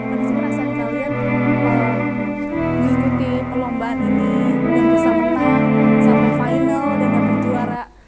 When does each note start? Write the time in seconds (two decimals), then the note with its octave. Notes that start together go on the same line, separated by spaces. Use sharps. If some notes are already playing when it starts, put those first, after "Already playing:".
Already playing: B2 A3 C4
0.36 D4
1.08 B2 G#3 B3
2.51 E2 B2 B3 E4
2.87 C4
3.22 C4
3.95 F2 D3 G#3 B3
4.66 E4
5.38 F2 D3 A3 C4 D4
5.74 D4
6.10 D4
6.45 E4
6.81 A2 E3 G#3 C4 D4